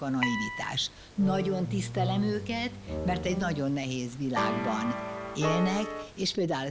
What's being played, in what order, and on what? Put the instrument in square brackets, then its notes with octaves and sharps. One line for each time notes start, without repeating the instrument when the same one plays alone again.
[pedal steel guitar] B5
[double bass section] D3
A#2
B2
G2
D#2
G3
[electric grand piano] A2 G3 D5 A5 D6
D4 G#4 A4 D#5 C#6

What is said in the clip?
a naivitás. Nagyon tisztelem őket, mert egy nagyon nehéz világban élnek, és például